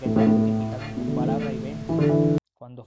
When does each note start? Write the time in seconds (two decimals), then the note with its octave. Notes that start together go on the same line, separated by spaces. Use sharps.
0.05 A2
0.16 A2
0.27 A2
0.37 A2
0.97 B2
1.08 D3
1.17 E3
1.28 A3
1.89 E3
1.98 D3
2.09 E3